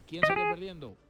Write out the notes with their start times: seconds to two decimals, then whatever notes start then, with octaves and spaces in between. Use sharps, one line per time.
0.23 D#5
0.30 G4
0.36 G#4